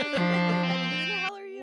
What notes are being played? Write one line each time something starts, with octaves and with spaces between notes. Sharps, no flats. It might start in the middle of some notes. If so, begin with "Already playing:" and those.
Already playing: D4
F3
C4